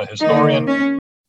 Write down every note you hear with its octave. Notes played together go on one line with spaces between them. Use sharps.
D#3 A#3 D#4
C#4